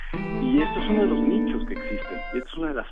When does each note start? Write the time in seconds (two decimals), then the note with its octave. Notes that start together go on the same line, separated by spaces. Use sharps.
0.14 E3 G4
0.58 A3 A5
0.78 A#3 B3 D4 D#4 A4
1.76 C5
2.02 C5 F5